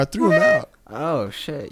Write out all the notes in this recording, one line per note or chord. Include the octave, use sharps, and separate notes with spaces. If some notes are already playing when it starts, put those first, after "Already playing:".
E4
D#5
D#5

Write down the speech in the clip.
I threw them out. Oh shit!